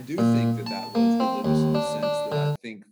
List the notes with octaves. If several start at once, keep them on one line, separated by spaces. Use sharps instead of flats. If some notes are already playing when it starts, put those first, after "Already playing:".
A#2
A5
A#3
C4
D#2
D4
D4
D3